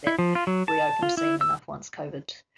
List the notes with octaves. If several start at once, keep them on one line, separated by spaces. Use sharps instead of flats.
E4
F3
F4
F#3
A5
F4
E4
E6